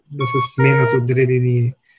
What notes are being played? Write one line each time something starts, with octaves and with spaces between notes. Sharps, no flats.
C#6
A#4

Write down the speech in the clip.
да се сменат одредени